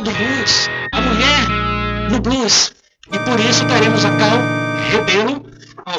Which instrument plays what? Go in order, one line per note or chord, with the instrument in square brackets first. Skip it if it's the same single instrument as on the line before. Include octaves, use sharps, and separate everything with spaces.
[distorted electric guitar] B2 G#3 [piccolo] A#6
[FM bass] A#1 [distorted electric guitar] C#4 E5 [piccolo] E6
[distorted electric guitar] G#3
[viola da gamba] A#2 D3 E3 [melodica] D#4 D6